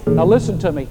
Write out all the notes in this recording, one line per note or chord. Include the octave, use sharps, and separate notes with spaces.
A#2 D#3 E3 G#4 A4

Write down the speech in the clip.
Now, listen to me.